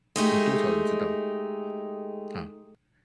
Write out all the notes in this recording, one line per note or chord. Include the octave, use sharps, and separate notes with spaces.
G#3 A3 D#4 G4